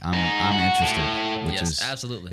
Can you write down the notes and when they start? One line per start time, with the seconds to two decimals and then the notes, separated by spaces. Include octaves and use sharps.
0.13 G#2 D#4
0.52 F#4
0.82 A2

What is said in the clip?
I'm I'm interested. Which Yes, is absolutely.